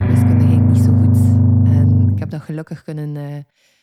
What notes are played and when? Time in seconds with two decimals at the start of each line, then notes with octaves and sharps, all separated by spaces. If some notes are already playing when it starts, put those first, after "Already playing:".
0.01 G2 B2